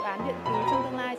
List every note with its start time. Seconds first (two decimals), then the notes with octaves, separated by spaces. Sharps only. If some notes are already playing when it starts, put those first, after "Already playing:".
Already playing: C6
0.19 F2
0.46 B2 B5
0.54 A#5
0.62 B5
0.68 A#5
0.72 C4 B5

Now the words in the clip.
án điện khí trong tương lai.